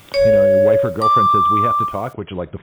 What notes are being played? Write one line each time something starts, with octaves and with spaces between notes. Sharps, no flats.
C#5
D6